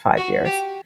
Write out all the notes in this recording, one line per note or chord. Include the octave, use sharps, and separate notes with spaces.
F#4
G4